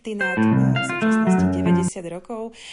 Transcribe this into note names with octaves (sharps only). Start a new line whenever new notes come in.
C5
A2
C2
F5
F4
A3
F#3
F#2
F3